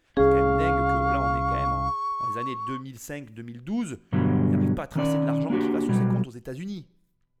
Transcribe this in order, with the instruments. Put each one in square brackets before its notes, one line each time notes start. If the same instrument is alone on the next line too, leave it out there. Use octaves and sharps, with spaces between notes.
[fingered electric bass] C2 C#4 [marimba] G#4 [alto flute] F5 [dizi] C#6
[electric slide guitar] G2 B2 D3 F#3 G3
D#3 C#4 D5
A#3 D4 F#4 G4
B2 F#3 G3